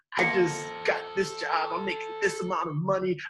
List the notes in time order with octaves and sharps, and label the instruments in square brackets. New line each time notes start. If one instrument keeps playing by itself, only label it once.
[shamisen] A#3 [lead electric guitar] A4 C5 [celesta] A#6 C#7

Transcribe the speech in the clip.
I just got this job. I'm making this amount of money.